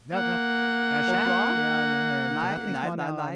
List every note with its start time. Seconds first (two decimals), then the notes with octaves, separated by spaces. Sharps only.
0.13 A#3 F#5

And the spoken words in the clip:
Ja, ja. Er kjekk? Og da- ja, eh, Nei, nei, nei, nei.